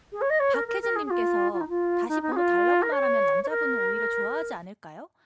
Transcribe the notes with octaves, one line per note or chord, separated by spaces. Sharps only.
G#4
C#5
D#5
C#5
A#4
A#4
A#4
G#4
G#4
F4
F4
D#4
F4
D#4
D#4
G#4
F4
A#4
C#5
C#5
A#4